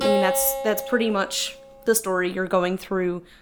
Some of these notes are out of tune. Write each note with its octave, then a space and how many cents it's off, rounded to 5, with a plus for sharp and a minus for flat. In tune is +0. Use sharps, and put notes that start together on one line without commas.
C#4 -40